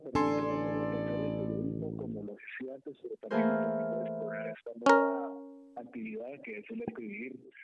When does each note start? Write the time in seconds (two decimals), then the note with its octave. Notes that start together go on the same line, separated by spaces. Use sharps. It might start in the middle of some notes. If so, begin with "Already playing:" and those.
0.15 A1 B3 D4 A4 B4 D5 G#5 C6
3.30 E3 A3 A#3 G#4 A#4 C5
4.86 C#4 A#4